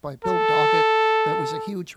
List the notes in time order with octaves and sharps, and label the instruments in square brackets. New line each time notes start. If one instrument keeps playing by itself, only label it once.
[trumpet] A4